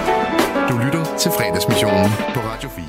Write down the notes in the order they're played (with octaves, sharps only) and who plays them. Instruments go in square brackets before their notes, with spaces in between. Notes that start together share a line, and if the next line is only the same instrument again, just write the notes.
[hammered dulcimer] B3 [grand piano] F#4
[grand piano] E4 [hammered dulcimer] B4
[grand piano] C#4 [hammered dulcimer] F#4
[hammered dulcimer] B3 [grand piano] C#4
[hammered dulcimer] G#3
G#3
D#4
C#3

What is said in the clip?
Du lytter til fredagsmissionen på Radio 4.